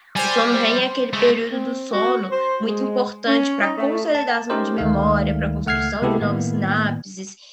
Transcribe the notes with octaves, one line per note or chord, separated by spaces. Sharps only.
G3 C5 G#5
C5
G#3 A3
C4
F#4
C5
G#3
C#4
D#4
A3
A5
C#4 D#4 G4 A#4 C5 D#5
D2 D#3 G#3 A3 F5
C#2 A3 F#5 F6 G#6 C7
C3 G#3 B3 E4 G4 A4
A2 D#3 A#3 B3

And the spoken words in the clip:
O sono REM é aquele período do sono muito importante para a consolidação de memória, para a construção de novas sinapses,